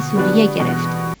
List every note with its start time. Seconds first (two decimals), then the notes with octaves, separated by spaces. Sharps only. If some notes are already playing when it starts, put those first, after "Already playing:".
Already playing: B2 D3
0.15 G3 B3 D4
0.60 B2 E3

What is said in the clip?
سوریه گرفت